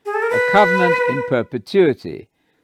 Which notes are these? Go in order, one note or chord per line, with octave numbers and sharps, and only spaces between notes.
G#4
A4
A#4
B4